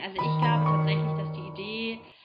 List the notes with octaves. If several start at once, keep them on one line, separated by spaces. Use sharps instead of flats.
D#3 B5
B5
C#6